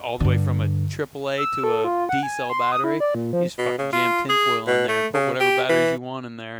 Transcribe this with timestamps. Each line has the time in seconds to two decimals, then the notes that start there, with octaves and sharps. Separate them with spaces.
0.20 G2 D3
1.38 E6
1.64 A4
1.84 F4
2.09 F#5
2.23 G#5
2.50 C6
2.72 D#6
2.84 E4
3.00 D5
3.15 A#2
3.33 F3
3.58 B2
3.79 C#3
3.93 F4
4.29 G#4
4.67 B2
4.88 A3
5.14 C#3
5.40 G4
5.69 E3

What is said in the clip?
all the way from a AAA to a D cell battery. You just fucking jam tinfoil in there and put whatever batteries you want in there